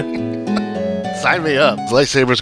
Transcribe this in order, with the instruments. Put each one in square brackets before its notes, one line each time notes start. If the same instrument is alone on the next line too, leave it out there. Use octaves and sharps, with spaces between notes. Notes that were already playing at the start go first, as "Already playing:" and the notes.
Already playing: [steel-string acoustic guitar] B3 E4 G#4
A2
G#3 F#4 A4
F#2 C#5 E5
F#2 D5 F#5
C#3
G#3
F#5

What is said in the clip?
Sign me up. The lightsaber's